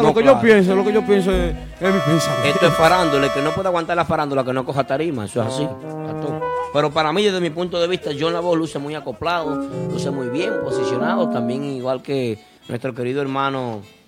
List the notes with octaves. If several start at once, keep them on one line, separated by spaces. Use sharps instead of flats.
B3
G#1
D5 E5 C#6
C3
D#3
B4
A4
C#4 G#4
G#2 B2 D3 F3
A4 B4
A3 C#4 D#4 E4 A#4 B4
C#4 D4 E4 F#4 G4
G#3 A#3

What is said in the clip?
No, lo que claro. yo pienso, lo que yo pienso es, es mi pensamiento. Esto es farándula, el que no puede aguantar la farándula, que no coja tarima, eso es así, está todo. Pero para mí, desde mi punto de vista, John Lavoe luce muy acoplado, luce muy bien posicionado, también igual que nuestro querido hermano,